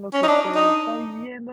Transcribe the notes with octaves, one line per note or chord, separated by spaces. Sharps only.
C#4
D#4
D4
D#4